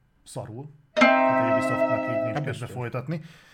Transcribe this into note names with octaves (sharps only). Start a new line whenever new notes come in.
C4 D#4 E5